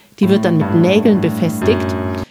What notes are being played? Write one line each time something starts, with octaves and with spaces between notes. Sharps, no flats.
A2
G2
A2
A2
F#2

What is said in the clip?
Die wird dann mit Nägeln befestigt.